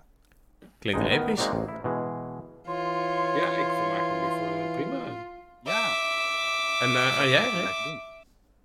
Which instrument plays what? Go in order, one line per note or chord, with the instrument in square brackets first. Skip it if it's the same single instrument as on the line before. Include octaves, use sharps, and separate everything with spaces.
[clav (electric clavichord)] A1 G2 G#3 D#4
D#3 B3 A#4
G#3 A#3 C4 D#4 F#4 D5
A1
E4
B2 E3 G#3
[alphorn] E3 [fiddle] F4 [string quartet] C#5 [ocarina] C6
[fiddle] E5 D6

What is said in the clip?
Klinkt episch. Ja, ik vermaak me weer voor eh, prima. Ja. En, eh, dat en jij, doen.